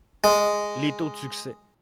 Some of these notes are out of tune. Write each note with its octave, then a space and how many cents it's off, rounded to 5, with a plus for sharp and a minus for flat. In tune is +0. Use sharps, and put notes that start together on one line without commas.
G#3 -5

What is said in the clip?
les taux de succès.